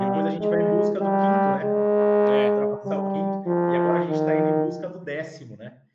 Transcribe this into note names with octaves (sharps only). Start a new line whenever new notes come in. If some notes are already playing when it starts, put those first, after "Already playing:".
Already playing: G3
G#3
G3
G#3
G3
F3
D#3